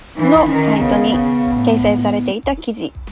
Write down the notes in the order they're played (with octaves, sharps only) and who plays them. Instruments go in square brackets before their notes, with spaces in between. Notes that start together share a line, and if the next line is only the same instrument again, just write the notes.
[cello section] E3 [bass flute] D#4
[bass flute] E4
D#4
[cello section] D#3 [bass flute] C#4
[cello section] C#3 [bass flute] B3
[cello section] C#3
A2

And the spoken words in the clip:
んのサイトに掲載されていた記事